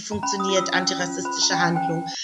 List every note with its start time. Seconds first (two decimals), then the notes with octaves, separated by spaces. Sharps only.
0.12 A#5
0.23 C#4 B5
0.40 D#6
0.49 F4
0.56 E6
0.74 C#4
0.99 F4
1.25 C5 B5
1.42 A#5
1.50 C#4 G5
1.59 G#5
1.76 C5 G5